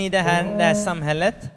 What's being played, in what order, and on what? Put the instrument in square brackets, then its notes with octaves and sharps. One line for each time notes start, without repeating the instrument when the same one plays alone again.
[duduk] D3
E3
F#3
G#3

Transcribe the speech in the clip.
i det här, det här samhället